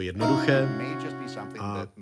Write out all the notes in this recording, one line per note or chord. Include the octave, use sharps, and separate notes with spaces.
C3 C#4 D#4 E4 F#4 F5